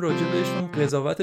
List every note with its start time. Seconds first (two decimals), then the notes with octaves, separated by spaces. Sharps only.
0.08 C3 F3 G3 C4
0.73 A#2 G#3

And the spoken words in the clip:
راجع بهشون قضاوت